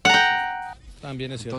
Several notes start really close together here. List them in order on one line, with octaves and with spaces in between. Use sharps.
F#5 A#5 G5